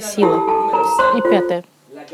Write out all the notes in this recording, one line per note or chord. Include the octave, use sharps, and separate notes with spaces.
E4 G4 A4 A#4 A5
A4 A5
A#4 A#5
C5 C6
F4 A4 C5